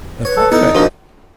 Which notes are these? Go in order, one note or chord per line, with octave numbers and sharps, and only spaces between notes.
B4 C#5
A4
B3 D#4 E4 A4
A#2 F3 D4 F#4 A#4 D#5